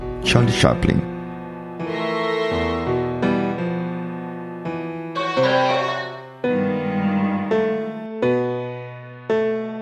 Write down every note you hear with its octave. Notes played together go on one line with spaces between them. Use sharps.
F#3
A3 A#4 E5 C6 C#6 A#6
F#4 C#5 C#6
G3 C5 D5 G5 B5
F#4 G4 C#5 E5
E5
G2 D#3 G3 G#3 F4